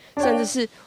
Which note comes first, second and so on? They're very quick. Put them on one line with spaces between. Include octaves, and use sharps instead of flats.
D4 C#5 G5